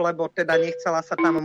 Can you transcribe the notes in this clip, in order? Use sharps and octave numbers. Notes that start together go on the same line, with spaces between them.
B4
E4